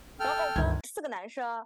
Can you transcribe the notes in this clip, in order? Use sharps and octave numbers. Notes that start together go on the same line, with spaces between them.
A4 G5 F6
G1 C#2 D#3 G#6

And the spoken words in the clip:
然后我跟四个男生，